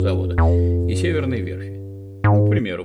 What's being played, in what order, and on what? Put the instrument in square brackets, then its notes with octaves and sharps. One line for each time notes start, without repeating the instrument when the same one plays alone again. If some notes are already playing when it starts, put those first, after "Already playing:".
Already playing: [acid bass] F#2
F2
E2
F2
F#2
G2
G#2